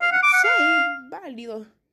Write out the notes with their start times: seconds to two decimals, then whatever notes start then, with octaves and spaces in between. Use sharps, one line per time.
0.02 F5
0.12 F#5
0.23 D6
0.34 F#5
0.44 F5